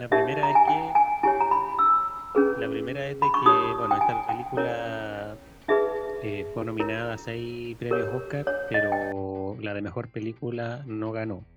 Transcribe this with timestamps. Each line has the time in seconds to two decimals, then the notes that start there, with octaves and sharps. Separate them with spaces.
0.12 D#4 G4 A#4 C#5 E5
0.43 A#5
0.55 G#5
0.68 G5
0.95 G#5
1.23 E4 G4 C#5 G#5
1.40 A#5
1.51 B5
1.79 E6
2.35 C#4 G#4 B4
3.22 B5
3.34 C#6
3.46 D#4 G4 C#5 D#6
3.91 G5
4.01 G#5
4.29 G5
4.57 C#4 E4 A#4 C#5
5.68 D#4 G#4 B4 E5
6.80 E4 A#4 C#5
7.91 G4 A#4 C#5
8.47 C#5
8.74 D#5
8.92 G5